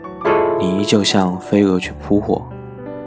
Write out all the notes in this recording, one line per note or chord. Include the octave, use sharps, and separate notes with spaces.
E4 F4 G#4 A4 C#5 D#5